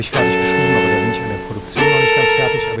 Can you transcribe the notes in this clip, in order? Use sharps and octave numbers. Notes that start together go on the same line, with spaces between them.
F#2 A4
A4 A#4